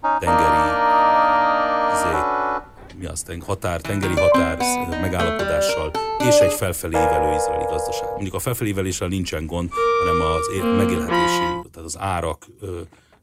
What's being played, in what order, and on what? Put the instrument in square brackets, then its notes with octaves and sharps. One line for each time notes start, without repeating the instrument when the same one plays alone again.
[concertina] C#4 D#4
A#3 D4 D#4 A#4 D5 D#5
C#4 D4 F#4 A4 B4
[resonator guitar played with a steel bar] E3
D#3
D5
C4
B3
D#4
A3
G3
A#4
A4
D4
G#4
[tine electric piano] A#4 B4 D5 F5 G#5 B5
[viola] A#4 D6
A#3 C4
F3 B5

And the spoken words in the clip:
tengeri izé, mi az, határ, tengeri határ megállapodással, és egy felfelé ívelő izraeli gazdaság. Mondjuk a felfelé íveléssel nincsen gond, hanem az megélhetési, tehát az árak ö, ö,